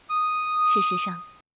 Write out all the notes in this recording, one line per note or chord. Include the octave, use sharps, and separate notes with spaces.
D#6